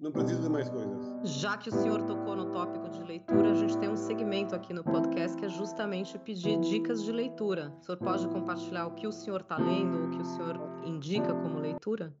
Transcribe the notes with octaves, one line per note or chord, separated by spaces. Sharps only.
B2 G3 C4
A2 G3 B3 E4
A2 G3 B3 E4
E3 A3 C4 E4
E3 B3 E4
A2 F3 B3 E4
C3 F3 A3
C3 F3 A3 D4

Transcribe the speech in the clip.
Não preciso de mais coisas. Já que o senhor tocou no tópico de leitura, a gente tem um segmento aqui no podcast que é justamente pedir dicas de leitura. O senhor pode compartilhar o que o senhor está lendo ou o que o senhor indica como leitura?